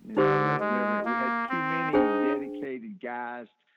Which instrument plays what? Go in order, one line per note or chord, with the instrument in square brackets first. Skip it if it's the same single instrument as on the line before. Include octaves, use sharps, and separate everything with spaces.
[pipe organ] D3 [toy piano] D#4 G4 C5
[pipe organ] G#3
A#3
C4
[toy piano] D4 G#4 C5 G5 [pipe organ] D#4